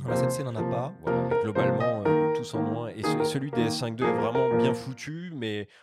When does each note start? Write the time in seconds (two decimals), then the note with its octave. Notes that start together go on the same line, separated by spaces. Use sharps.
0.08 C3 F3 A#3 C5
0.58 C3 F3 A#3
1.07 C3 F3 A#3 A#4
1.31 A#4
1.55 C3 F3 A#3 C5
1.80 D#5
2.05 D#3 A#3 A#4
2.54 D#3 A#3
3.03 D#3 A#3 G#4
3.20 A#4
3.53 D#3 A#3
4.01 A#2 F3 A#3 G#4
4.18 A#4
4.35 A#4
4.51 A#2 F3 A#3